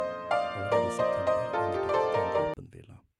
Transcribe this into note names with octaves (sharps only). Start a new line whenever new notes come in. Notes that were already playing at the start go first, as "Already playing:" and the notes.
Already playing: F2 C5 D#5
D5 F5
A#2 F3 A#4 D5
C5 D#5
C5 D#5
F4 A4
G4
D5
A4 C5
A#4 D5
D#3 A#4 D5